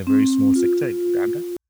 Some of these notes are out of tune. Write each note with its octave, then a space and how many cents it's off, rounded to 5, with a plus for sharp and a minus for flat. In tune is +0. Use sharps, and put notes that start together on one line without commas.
C4 +30
F4 +10